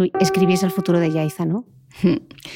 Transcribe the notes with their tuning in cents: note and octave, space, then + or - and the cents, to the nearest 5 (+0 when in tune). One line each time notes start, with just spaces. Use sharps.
G4 -35